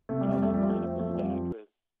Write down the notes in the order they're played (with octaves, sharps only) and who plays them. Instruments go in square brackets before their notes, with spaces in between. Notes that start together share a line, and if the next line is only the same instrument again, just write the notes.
[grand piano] C3 A3
G3
F2 G3
A3
F3 G3
A3
F2
C4
F3 A3
F3
G3
F2
F3